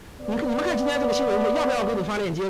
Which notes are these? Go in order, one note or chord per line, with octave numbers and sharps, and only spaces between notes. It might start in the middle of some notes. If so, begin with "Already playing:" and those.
B3 D5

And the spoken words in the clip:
你你们看今天这个新闻去，要不要给你发链接？